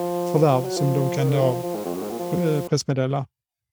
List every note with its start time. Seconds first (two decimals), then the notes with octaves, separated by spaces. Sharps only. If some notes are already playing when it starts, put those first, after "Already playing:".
Already playing: F3
0.51 F3
0.65 F#3
0.77 F3
1.17 D#3
1.29 D3
1.41 F3
1.52 F3
1.63 F3
1.75 G#2
1.85 F2
1.94 F#2
2.02 G#2
2.10 A#2
2.19 F3